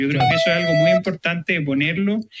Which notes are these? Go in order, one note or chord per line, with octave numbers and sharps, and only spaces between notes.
F#5
E5